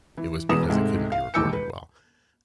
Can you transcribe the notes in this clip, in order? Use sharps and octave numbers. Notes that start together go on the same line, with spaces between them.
E3
E1 E2 B4 D#6 E7
G#2 C3 G#3 A3
F5
E1 D#2 D6 E6 G6 C#7
B4